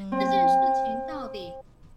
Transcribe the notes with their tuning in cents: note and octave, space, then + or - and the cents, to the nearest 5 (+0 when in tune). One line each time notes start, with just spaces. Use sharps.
C4 +25